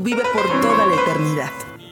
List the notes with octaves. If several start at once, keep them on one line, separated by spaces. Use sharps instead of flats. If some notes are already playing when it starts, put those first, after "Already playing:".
A#4
B4
C5
G2 E3 G3 C4 C#5
C#5
C5
C5
B4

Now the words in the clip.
vive por toda la eternidad.